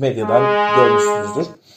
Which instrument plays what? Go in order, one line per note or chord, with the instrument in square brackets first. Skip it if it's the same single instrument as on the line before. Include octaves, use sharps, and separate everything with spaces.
[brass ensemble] G#3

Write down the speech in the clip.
medyadan görmüşsünüzdür.